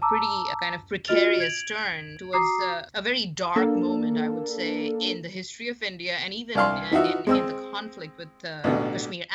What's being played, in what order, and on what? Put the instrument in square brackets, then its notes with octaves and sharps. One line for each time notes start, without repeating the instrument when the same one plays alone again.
[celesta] A5 A#5 D6 E6
F4 F#4 D#5 F6 A6 F7
G#6 D7 F7 F#7
F#4 A#5 D6 D#6 C7
[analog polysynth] A#3 D4 A4
[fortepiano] C2 D4 F5 C6
E3 D#4 F4 F#4 E5
G#3 C4 E6
A1 B2 D3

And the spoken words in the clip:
pretty uh, kind of precarious turn towards uh, a very dark moment, I would say, in the history of India and even uh, in, in the conflict with uh, Kashmir,